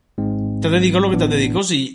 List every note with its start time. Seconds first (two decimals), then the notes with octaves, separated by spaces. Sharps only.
0.18 G#1 G#2 G#3 C4
1.13 A1 A2 E3 B3 D4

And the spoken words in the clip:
Te has dedicado lo que te has dedicado, sí.